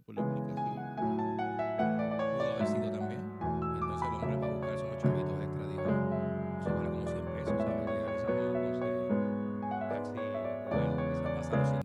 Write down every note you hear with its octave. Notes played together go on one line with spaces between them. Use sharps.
C#3 E3 G#3 B3 G#5
G#5
F#5
A2 F#3 A3 G#5
A5
F#5
E5
A2 E3 A3 F#5
D5
D5
C#5
D5
G#2 F#3 A3 E5
F#5
E2 B2 A3 G#5
E6
D6
B5
C#3 F#3 A3 E5
D5
C#5
F#2 D3 F#3 C#5
C#5
F#2 C#3 G#3 D5
E5
E2 B2 G#3 B3 D5
D5
D5
C#5
A2 G#3 B3 C#5
E5
D5
C#5
C#5
B2 F#3 B3 C#5
E5
C#5
G#2 G#3 B3
G#5
F#5
E5
G#2 G#3 B3 D5
C#5
E5
D5
C#5
E2 C#3 G#3 B3 D5
C#5
D5
C#3 G#3 B3 D5